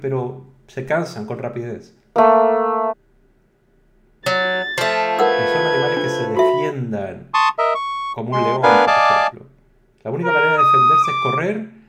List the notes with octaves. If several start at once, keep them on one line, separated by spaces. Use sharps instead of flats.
A3 A#3
F#3 A6
F3 A3
A#4 B4 F#5 E6 G#6
D4
F#4 E5 B5
A5 C6 C#6 D#6
A#4 D#5 E5
C#6
G#3 C6
B3 D4 A#4 B4 F5 G#5
D5 D#5 F5 G#5 A5 D6
A#4
D#6
D6